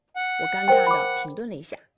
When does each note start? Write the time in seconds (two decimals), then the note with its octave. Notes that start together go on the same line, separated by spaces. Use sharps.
0.16 F#5
0.68 A#4 C5 G5
0.87 B5 D6